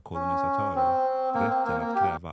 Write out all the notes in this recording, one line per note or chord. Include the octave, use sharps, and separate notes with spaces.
C#4
C4
A#3
C4
A#3
A#3
G4